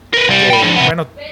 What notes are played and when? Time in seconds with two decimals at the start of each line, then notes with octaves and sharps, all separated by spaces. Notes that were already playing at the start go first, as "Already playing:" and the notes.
0.14 A#4 B4
0.28 C2 G3
0.50 G5 B5
0.62 D3 F3
0.76 C3 B3